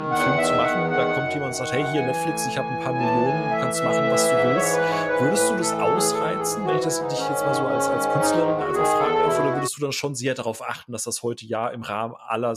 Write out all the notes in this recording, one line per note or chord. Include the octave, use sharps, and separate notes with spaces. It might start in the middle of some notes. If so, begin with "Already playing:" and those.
Already playing: D#3
E2 F#5
D#3 E5
E2 F#5
D#3 F#5
F#2
D#3
F#2
E3 G#5
A2
E3
A2
E3 A5
A2 G#5
E3 E5
A2
E3
G#2
E3 C#5
B4
G#2
C#5
E3 B4
A2 B4
E3 A4
A4
A2
G#4
E3 A4
G#2 G#4
E3 F#4
E4
G#2
D#4
D#3 C#4
G#2
D#3
G#2
D#3 D#4
E2
F#4
D#3 G#4
E2 A4
B2 E4
F#4